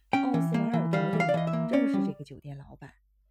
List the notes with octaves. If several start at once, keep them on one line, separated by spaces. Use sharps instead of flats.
C#4 G5
E3
A#3
E3
G3 F5
E3
F5
D5
E3 D#5
E5
A#3
C#4 D5
G3